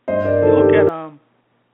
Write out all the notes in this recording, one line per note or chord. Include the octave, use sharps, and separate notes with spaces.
G2 C5 D#5
A#4 D5
D#3 A4 C5
G4 A#4